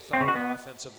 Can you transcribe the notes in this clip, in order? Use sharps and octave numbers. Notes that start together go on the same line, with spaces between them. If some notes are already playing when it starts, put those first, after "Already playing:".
C4
C#3
F#4
B3